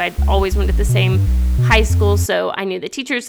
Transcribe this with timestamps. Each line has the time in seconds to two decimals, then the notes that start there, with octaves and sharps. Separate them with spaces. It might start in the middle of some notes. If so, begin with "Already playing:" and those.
0.18 C#2
0.51 C2
0.71 A1
0.89 B2
1.14 G2
1.27 B1
1.58 B2
1.72 B1
1.89 F2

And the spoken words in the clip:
I always went to the same high school, so I knew the teachers.